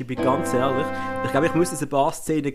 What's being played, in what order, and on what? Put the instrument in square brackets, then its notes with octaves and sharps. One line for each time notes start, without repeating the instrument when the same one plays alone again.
[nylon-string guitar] G2 B3 E4 [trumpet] C4 [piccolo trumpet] C5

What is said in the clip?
Ich bin ganz ehrlich. Ich glaube, ich müsste ein paar Szenen